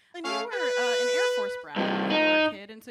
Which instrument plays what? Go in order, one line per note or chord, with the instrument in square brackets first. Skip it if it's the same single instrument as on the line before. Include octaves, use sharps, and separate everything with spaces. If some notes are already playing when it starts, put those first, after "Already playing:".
[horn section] A3 C#4 F5
B4
[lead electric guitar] G2 C3 [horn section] D#3 F3
[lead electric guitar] D#4